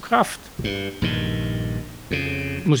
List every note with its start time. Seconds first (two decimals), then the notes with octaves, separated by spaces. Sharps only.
0.64 G2
1.02 A#1 G2 D#3
2.11 F2 C#3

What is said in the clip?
Kraft. Ich muss